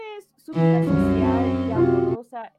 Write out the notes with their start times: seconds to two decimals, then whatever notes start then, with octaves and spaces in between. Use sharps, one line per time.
0.53 E3
0.87 C2 F#2 F#3 C#4
1.20 C4
1.75 C3 F4 F#4